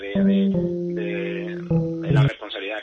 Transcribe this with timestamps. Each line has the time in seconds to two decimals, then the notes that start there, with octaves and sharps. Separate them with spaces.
0.15 G3
0.54 F3
1.71 E3
2.10 C#3